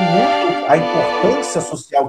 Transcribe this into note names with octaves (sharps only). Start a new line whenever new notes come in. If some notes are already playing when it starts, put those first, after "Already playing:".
Already playing: D4 G4 D5 F5
B3 F4 A4 D5 A5